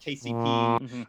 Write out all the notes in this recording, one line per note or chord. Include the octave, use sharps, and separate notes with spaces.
A#2